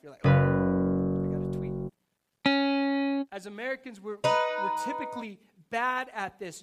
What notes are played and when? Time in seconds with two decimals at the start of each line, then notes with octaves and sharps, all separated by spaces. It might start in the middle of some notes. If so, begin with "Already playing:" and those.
0.24 F#1 B4 F6
2.46 C#4
4.24 D#4 B4